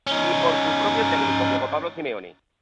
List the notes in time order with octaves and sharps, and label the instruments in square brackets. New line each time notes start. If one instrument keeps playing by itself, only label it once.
[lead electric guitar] C#4 D#4